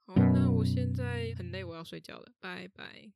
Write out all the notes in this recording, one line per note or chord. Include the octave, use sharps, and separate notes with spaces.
F#2 B2